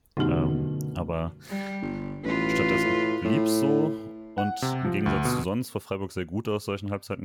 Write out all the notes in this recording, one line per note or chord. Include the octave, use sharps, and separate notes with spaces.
F#2 B2 D3 A3 D#4 G4
G3
G1
A1 F4 B4
A2
A2
F#5
C3
F3
D2
B2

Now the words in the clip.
Ähm, aber stattdessen blieb so und im Gegensatz zu sonst, wo Freiburg sehr gut aus solchen Halbzeiten